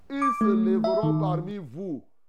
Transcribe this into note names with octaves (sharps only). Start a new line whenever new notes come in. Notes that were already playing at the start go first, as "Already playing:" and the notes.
D6
A3
E5
D#3